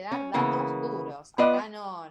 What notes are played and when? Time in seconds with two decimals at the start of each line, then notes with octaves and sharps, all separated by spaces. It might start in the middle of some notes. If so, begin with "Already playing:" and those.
0.11 C#4
0.34 C#3 E3 A#3 B3
1.38 B3 F4 B4 D5 D#5